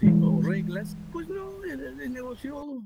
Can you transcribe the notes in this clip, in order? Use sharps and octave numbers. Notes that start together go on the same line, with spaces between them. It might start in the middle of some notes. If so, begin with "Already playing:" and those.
E3 G3 G#3